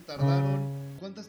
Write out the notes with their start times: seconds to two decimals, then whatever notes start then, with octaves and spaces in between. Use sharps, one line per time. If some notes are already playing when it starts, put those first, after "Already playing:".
0.18 C#3